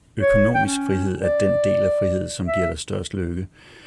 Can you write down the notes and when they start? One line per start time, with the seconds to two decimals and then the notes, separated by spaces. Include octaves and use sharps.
0.21 C#5
0.54 G5
0.66 C#4
1.21 D5
2.47 E5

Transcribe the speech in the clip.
økonomisk frihed er den del af frihed, som giver dig størst lykke.